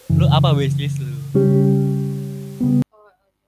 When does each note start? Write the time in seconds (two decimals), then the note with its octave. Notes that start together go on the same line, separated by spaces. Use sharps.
0.10 F#2 C#3 E3
1.34 C#3 G3 C#4 G4
2.61 C#3 G3 B3